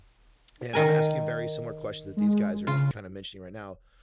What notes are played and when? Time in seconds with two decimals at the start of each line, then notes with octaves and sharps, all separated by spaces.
0.73 D#3 A#4 G#5
2.17 G#3
2.67 C#3 F4